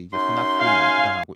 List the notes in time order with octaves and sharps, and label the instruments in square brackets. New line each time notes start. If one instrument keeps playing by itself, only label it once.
[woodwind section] F#2 D#4 C6
[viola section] F5 G#5